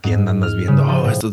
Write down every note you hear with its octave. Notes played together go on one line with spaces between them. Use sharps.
G#2
F6
C#3
F3
A2